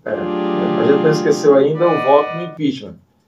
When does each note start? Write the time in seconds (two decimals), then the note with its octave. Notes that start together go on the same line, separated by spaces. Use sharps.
0.12 F#3 A3 D4 F4 G4 G#4
1.77 B4 D5 D#5 F#5